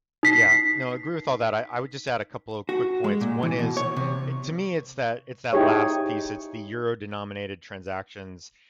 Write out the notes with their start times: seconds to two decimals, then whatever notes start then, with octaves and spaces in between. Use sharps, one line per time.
0.23 D#4 B6 C7
2.69 F#4
3.04 G#3
3.21 A#2
3.43 E3
3.59 B2
3.77 C#5
3.96 C3
5.53 D#4 E4 G4 G#4 C#5